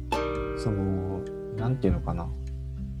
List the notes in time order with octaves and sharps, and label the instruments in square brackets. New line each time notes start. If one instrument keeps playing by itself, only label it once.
[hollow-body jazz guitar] D#3 G3 A5